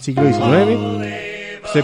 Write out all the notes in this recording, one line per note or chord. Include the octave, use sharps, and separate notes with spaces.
G#2 F4